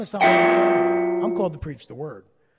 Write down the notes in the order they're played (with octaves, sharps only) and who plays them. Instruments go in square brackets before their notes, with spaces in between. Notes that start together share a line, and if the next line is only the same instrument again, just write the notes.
[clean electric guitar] F#3 F4 E5 F#5 G5